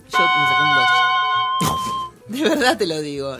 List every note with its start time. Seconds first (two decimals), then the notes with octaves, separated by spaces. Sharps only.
0.14 F#5 C6